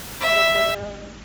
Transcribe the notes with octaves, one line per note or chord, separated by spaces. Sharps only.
E5